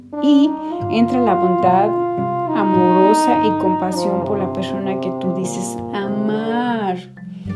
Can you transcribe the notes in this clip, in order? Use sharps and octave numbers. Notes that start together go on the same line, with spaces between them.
D4
D#4
F4
D#4
D#4
F3
C3
C3
A#2
C3
D3